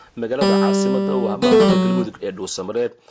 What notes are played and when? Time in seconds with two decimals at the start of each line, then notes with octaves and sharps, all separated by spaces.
0.41 G3
1.42 B3
1.51 A3
1.60 G3
1.69 F#3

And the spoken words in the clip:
Magaalada caasimada u ah maamulka galmudug ee dhuusamareed